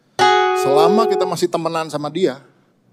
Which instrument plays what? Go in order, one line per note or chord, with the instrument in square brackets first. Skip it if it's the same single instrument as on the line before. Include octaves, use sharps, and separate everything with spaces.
[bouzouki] F#4 G#4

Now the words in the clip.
Selama kita masih temenan sama dia,